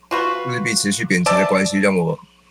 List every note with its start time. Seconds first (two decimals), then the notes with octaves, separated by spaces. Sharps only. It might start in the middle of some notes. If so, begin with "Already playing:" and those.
0.11 F4 F#4 B4
1.26 D5 E5 A5